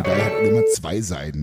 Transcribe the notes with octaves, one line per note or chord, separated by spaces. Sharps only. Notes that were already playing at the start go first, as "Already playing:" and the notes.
F#3
G3
A4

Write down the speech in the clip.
Medaille hat immer zwei Seiten.